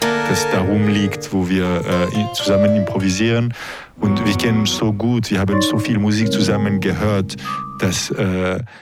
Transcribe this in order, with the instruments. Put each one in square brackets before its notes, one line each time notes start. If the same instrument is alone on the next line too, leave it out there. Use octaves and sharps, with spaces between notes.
[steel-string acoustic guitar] D3 A#3 [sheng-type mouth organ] A#4 G#5 A5
[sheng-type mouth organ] G#4
[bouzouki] A4
C5
F4
D4
E4
C#4
[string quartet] E2 F#3
[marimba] D#4 C#5 D5 C6 C#6 A6
C#3 G3 G#3 C4 A#4 C#5
G5 G#5
D6 D#6